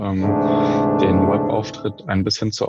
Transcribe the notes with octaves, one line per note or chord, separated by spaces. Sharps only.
D2 G#2 C3 E3 A3 D4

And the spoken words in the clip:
ähm, den Webauftritt ein bisschen zu